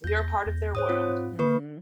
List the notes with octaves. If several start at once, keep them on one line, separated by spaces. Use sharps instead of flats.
E2 G6 A#6
E2
G#2 C5 C#5 D#6
C4 F4
D3 A#3 B4 C#6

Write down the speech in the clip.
We are part of their world. Mm-hmm.